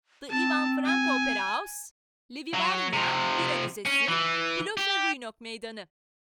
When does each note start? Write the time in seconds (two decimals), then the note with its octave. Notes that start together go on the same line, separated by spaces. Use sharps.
0.31 C4 A5
0.86 G#5
2.54 F#3
2.93 C3 F3
3.86 C#4
4.08 E3
4.77 G4